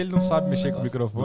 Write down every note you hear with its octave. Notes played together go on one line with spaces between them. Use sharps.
F#3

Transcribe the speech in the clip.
ele não sabe mexer com o microfone.